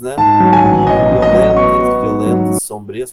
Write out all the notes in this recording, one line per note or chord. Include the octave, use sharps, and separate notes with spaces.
G#2 A5
F#3
G#5
A1
A1 D#5
A1
D#5
F#3
B3 C#6
B3
G#2
F#3